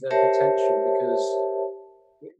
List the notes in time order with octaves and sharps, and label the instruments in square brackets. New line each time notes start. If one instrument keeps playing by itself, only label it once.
[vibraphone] G4 A#4 C5 C#5 E5 A5